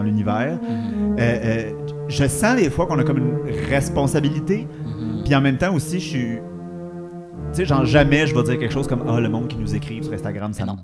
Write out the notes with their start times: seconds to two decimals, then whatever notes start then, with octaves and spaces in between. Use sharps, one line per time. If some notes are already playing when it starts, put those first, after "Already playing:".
Already playing: A#3
0.23 B3
0.56 A#3
0.88 D2 G#3
1.21 D3
2.18 F2
2.82 D#3
3.15 D3
3.47 D2 D#3
3.79 F3
4.12 D#3
4.44 D3
4.77 D#2 D#3
5.09 F3
5.41 D3
5.74 D#3
6.06 F2 F3
7.35 D2 D3
7.68 D#3
8.00 D#3
8.65 F2 D3
8.97 D#3
9.30 D3
9.62 D3
9.94 F2 D#3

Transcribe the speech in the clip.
l'univers. Mhm, Euh, euh, je sens des fois qu'on a comme une responsabilité, mhm. puis en même temps aussi, je suis. Tu sais, genre, jamais je vais dire quelque chose comme Ah, le monde qui nous écrit sur Instagram, ça Mais me non.